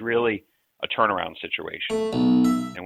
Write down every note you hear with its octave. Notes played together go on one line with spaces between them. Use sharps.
A3
B1
E5